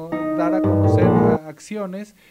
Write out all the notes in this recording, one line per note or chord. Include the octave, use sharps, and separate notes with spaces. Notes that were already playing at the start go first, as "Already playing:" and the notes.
D#4
D#5
G2
A2
A#1
G#3